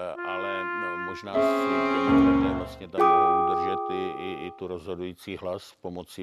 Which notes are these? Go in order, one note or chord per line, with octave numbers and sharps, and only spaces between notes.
F4
C4 C#4 G#4 E5
C#2 F#2 A#2
F4 G#4 G5 D6 D#6